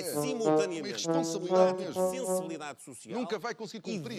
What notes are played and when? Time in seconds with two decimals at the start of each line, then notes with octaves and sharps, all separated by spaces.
0.14 D3
0.45 D#3
1.05 E3
1.50 F#3
1.95 F#3
2.25 F#3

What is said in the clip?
É simultaneamente É uma irresponsabilidade um ato mesmo. de sensibilidade social Nunca vai conseguir cumprir.